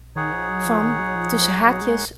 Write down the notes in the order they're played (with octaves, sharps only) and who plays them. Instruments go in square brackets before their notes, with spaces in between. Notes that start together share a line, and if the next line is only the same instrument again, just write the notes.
[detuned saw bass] D#3 [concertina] D#4 G#4 C#5 F#5
[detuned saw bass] F3
F#3
F3
D#3
F#3
F3
F3
F#3
F#3
G#3